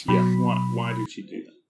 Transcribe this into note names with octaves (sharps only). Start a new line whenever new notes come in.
B2 F#3 B5